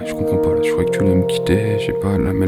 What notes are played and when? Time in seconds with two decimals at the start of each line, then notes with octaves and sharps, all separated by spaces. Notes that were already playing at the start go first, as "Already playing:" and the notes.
Already playing: D#3 A#3 D#4
0.13 A#4
0.77 F2 C3 F3 C4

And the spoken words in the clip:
je comprends pas là, je croyais que tu voulais me quitter, je sais pas, là, mais